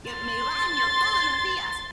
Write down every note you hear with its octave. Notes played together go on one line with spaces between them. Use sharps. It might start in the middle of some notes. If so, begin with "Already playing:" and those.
C6 A6